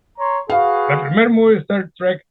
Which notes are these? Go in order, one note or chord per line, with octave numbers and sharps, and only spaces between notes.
C#5 A#5 C6
F#4 G#4 B4 F5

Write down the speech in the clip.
La primer movie de Star Trek.